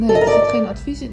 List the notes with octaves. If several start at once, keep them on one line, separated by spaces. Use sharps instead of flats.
A4
D#5
A#4
D5